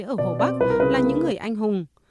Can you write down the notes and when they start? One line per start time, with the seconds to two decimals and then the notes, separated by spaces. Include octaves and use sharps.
0.18 B2 D5
0.39 C4 D5
0.61 C2 B4
0.70 A#4
0.80 C#3 B4
1.03 A#3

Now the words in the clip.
ở Hồ Bắc là những người anh hùng,